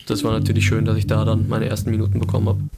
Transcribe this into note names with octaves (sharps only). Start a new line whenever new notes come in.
D4
G2 D3 B3
G2 D3
G2 D3 D4
B3
G2 D3 A3
G2 D3
G2 D3 E3
D3
G3
D3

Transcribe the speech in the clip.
Das war natürlich schön, dass ich da dann meine ersten Minuten bekommen habe.